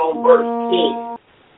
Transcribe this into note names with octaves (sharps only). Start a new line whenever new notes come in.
A#3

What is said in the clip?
on verse ten.